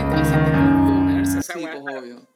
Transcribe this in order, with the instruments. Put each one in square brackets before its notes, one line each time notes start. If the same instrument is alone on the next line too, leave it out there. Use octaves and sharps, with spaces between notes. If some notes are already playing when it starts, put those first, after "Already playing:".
Already playing: [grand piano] C#2
D#3
D#3
F#2